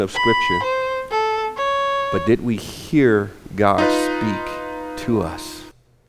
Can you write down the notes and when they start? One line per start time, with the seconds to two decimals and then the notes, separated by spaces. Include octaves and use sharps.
0.14 B5
0.63 C5
1.11 A4
1.57 C#5
3.78 D#4 F4 B4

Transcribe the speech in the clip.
of Scripture. But did we hear God speak to us